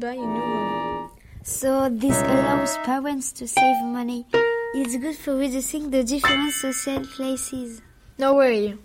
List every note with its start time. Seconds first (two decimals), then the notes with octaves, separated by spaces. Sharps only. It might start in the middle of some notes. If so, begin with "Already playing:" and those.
0.20 A#1 E2 G#4 D5 A#5
2.09 C#2 B2 G3 C#4 D#4 C#5 E5
3.57 G5
4.34 A#4
6.24 E6 A6 C7 C#7 F#7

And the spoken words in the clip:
buy a new one. So this allows parents to save money. It's good for reducing the different social classes. No way.